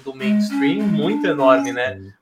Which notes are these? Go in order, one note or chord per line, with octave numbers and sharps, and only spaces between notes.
G#3
C#4
G#3
C#4
D4
C#4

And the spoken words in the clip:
do mainstream muito enorme, né?